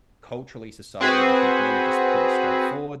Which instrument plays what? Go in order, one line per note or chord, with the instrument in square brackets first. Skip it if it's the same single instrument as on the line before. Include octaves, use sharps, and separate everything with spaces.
[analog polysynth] C4 F#4 G#4 B4